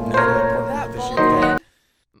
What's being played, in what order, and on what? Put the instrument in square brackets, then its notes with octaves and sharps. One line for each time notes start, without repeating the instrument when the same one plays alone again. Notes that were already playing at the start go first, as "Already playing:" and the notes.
Already playing: [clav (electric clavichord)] A#2 A3 C#4 F4
C5
A#4 C#5
D#2 D#3 F#3 C5 D#5
D#5 F#5